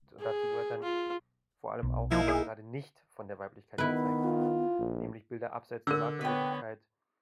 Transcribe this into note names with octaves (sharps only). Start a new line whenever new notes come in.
G#4
F4
B1
F3 A#3 D#4 E4
G#4
D#3 B3 E4 B4
F4
A#1
D3 A#4 E6
B3 B4 C#5 D#5 G5